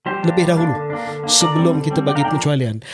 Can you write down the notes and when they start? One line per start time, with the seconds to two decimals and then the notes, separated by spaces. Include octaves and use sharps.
0.06 G3 G4 C5
0.23 A#3 D4
0.40 G3
0.56 A#3 D4
0.73 D3
0.90 A#3 D4
1.07 D3
1.23 A#3 D4
1.40 D3 A#4 D5
1.57 G3 C4
1.74 D3
1.90 G3 C4
2.07 D3 D5 G5
2.15 F5 A#5
2.24 A#3 D4 D5 G5
2.28 F3 A#4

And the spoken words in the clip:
lebih dahulu sebelum kita bagi pengecualian.